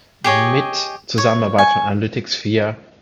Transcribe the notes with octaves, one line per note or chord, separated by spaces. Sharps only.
G4 G#4 C#5 D#5
C#5
G#5 C#6